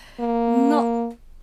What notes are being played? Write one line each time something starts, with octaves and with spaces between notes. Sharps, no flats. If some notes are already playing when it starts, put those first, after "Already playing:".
A#3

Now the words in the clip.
No